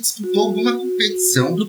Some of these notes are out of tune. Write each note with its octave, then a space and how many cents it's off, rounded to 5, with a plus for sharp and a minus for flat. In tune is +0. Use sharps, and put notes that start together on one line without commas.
F#4 -20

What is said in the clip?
disputou alguma competição. No